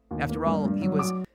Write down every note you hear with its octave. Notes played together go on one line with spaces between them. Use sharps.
D#2
A#3
G2
G2
F#3
D6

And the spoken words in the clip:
After all, he was